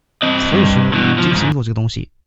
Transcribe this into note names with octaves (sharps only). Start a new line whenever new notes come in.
C4 D#5
G2
B2 E3
F3
F2 G#2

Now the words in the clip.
所以说，这个星座这个东西，